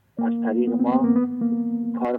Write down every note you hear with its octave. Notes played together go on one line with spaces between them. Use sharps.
A#3
B3
C4
B3
A#3
B3
A#3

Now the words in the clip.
از طریق ما کار